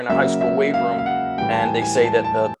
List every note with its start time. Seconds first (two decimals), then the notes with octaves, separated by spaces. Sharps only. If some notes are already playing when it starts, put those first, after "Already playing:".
0.09 C#3 F#3 A#3 E5
0.41 E5
0.74 F5
0.98 F5
1.06 F#5
1.38 A2 E3 G3 G5
1.52 A5
1.60 G#5
1.82 G#5
2.03 A5
2.24 A5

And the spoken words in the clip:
in a high school weight room, and they say that the